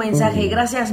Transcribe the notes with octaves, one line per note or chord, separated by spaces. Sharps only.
D3
G#2
F2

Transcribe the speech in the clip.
mensaje. Gracias